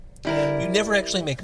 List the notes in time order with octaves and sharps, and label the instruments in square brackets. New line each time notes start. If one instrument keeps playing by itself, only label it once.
[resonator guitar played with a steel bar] G3 E4 A#4